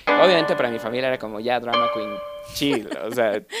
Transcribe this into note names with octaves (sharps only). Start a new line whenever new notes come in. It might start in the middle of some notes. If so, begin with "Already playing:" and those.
G#3 B3 D4
D5 C6